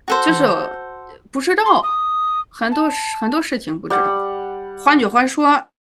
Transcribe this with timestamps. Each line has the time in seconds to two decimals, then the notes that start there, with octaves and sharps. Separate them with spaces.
0.08 F#4 A4 C5
1.66 C6
1.83 D#6
2.72 A5
3.90 G3 F#5